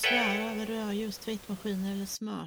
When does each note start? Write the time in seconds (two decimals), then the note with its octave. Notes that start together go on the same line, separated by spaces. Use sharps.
0.04 A4 B4 C#5 E5 F#5 G5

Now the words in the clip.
svära över rödljus, tvättmaskiner eller smör